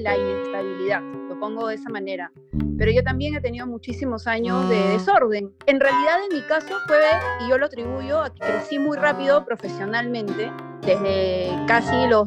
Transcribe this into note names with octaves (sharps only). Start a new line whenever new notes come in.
C#4 B4
D2
F1
F#3
D#4 F5 A5 B5
D4
F#5 F6
G#4
D#5 G5 A5 C#6
B3 G#4
G#2
G2 A#2 G3 A#4 D#5 E5
D#5
F#3 B3
C#3 F4
C4 E4 F4 G4
D#3 G#3 A#3 G#4 D6
C#3 D4
F#2 C3 D#4 E5
A3 F5 A#5